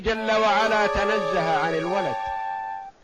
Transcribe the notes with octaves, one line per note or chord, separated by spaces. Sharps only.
C#5 E5 A5 D6 G#6
G#4 D5
G5 A5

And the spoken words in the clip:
جل وعلا تنزه عن الولد